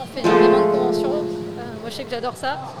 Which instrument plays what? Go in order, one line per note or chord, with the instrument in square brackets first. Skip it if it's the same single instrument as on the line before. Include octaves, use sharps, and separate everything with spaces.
[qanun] F3 G#3 A3